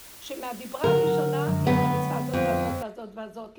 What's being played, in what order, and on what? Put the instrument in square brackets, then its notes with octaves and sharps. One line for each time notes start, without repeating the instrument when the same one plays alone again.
[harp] D3 F#3 F#4 [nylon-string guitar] A#4
[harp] F#2 F#3 G#3
[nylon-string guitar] B3 [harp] C#5 G5
[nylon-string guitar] F2